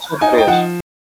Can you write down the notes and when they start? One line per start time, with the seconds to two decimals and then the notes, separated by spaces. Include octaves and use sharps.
0.21 D#4 G#5
0.38 G5
0.47 F3 F#5